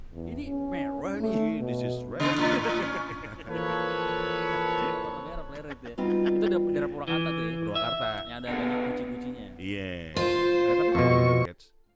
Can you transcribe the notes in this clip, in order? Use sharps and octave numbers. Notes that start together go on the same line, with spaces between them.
E2
C#4
A3
B2
C#3
A2
A2
C#4
E3 F3 A#3 A4 B4 C#5
G3 B3 C4 D#4 F4 F#4
E3
E5
B2 D3 B3
F4 C5
F2 B2 C#6